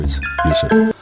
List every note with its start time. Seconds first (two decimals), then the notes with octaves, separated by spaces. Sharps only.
0.04 C#2
0.22 F6 G#6 A6 D#7
0.38 F5 C6 F#6 G#6
0.51 E5
0.69 A3 A4 G6 G#6